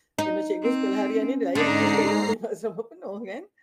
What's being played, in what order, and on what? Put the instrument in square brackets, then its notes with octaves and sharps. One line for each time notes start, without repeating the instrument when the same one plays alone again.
[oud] D#4
[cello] C4
[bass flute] C#4
[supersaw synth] G#2 A#5 C7 [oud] D3 [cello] D4 D#4